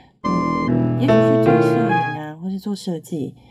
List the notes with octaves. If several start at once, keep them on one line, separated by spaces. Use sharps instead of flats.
E1 G#4 D5 C6
G2 B2 E3
A2 A3
D#3 C#4 F4
C#3 D#5 G#5